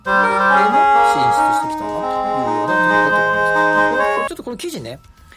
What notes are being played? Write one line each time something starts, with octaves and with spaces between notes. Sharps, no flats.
G3 C5
A#4
G3
C5
C#4
G#4
C#4 G#4
A#3
C#4
D#4
D#4
G#3
C4
G#3
D#4
D#4 C5
G#3
G#3
G#3
D#4
G#3
C5
G#3 C#5